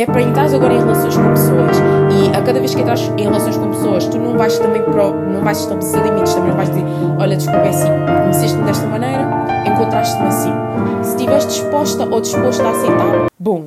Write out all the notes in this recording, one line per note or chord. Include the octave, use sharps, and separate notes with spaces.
G2 D3 G3 A#3 D#4 A4
G4
G2 D3 G3 A#3 D#4 F4
F4
G2 D3 G3 A#3 D#4
F4
G2 D3 G3 A#3 D#4 G4
F4
G4
A#2 A3 D#4 G4
A#2 A3 D#4
A#2 A3 D#4 A4
A#2 A3 D#4
D#3 A3 D#4 A#4
A4
D#3 A3 D#4
D#3 A3 D#4
D#3 A3 D#4 A4
F4
D3 F3 C4 D#4
D3 F3 C4 D#4
F5
D3 F3 C4 D#4 D#5
D#5
D3 F3 C4 D#4 F5
A#2 A3 D4
A#2 A3 D4 G5
A5
G5
A#2 A3 D4 G5
F5
A#2 A3 D4
A2 G3 A#3
A2 G3 A#3 D#5
A2 G3 A#3
A2 G3 A#3 D5
C5
A#2 F3 A3 D#4 D5
C5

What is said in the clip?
é para entrar agora em relações com pessoas e a cada vez que entras em relações com pessoas tu não vais também pro, não vais estabelecer limites, também não vais dizer olha, desculpa, é assim, conheceste-me desta maneira, encontraste-me assim. Se estiveres disposta ou disposto a aceitar, bom.